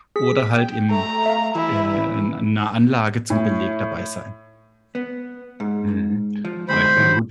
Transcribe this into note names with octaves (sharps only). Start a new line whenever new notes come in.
G#4 B6
G5
A3 A#5
E5 F5
E3 E4
A2
B3
G#2
F3
D2 G#2 B2 C5 B5
D#3 F#3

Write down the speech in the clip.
oder halt im, äh, in einer Anlage zum Beleg dabei sein. Mhm. Aber ich meine, gut,